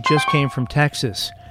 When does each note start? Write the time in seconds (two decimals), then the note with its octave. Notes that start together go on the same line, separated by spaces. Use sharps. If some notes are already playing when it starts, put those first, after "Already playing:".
0.06 C6
0.17 G5
0.28 C#6